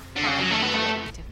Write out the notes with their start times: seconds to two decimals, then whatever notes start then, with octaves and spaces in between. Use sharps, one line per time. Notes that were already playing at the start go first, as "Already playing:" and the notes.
0.16 D3
0.27 C#3
0.39 F#3
0.51 A3
0.62 B3
0.74 A3